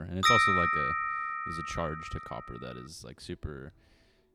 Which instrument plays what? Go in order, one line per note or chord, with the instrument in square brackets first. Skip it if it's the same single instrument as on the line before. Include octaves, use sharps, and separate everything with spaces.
[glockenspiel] D#6 E6 A#6 D7